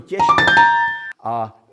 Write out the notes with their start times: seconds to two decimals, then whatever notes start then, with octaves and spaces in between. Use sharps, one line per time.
0.19 A#5
0.29 D6
0.38 A6
0.47 G6
0.57 A#5